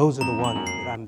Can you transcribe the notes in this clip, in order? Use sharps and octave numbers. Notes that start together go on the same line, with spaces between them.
F2 A#5
F2
F#7
F#2
C7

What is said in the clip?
Those are the ones that I'm